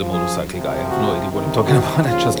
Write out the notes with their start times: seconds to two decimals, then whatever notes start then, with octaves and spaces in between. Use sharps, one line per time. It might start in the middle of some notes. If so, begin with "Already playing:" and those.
Already playing: F#2 F3
0.13 G#4
0.52 C2 C3 F3
0.90 F#4
1.29 C2 C3 D#3
1.67 F#4
2.06 D#2 C#3 F3 F4